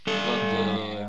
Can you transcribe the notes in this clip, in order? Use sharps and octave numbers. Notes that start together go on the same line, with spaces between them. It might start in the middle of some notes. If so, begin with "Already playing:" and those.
G3 A4